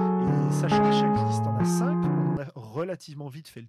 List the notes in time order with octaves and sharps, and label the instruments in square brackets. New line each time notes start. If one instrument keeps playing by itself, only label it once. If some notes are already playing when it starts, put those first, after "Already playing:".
Already playing: [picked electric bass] F#3 [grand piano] G#4 A4
[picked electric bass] D3
[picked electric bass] G#3 [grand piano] G#4
[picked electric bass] A2
F3
D3